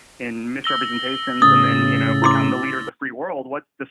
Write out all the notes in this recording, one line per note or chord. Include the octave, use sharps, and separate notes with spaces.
E6 A#6 G7
A2 C#3 D#6 A6
E4 C6 D6